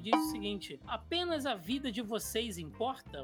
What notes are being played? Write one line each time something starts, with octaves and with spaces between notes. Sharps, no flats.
D#4 G5 B5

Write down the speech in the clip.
diz o seguinte: apenas a vida de vocês importa?